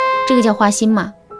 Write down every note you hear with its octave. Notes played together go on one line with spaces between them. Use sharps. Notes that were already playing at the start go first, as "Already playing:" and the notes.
Already playing: C5